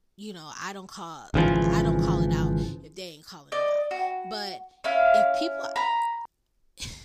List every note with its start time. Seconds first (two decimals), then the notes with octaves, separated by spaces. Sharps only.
1.34 G#1 C#3 E3 F3
3.52 D5 D#5
3.91 F#4
4.84 C#4 E4 F5
5.76 A#5 B5